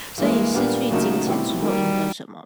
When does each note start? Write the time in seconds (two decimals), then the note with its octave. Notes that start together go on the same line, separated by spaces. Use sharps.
0.18 G2 E3 G#3 A#3
0.54 A#2 G3 B3 D4
0.90 D#2 C#3 F#3 A3 A#3 D#4
1.26 B2 G3 C4 E4 G4
1.62 D#3 F#3 G3 A#3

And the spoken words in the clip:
所以失去金钱之后，赢得什么？